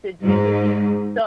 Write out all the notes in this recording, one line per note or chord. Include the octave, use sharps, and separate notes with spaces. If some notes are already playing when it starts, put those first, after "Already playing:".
G#2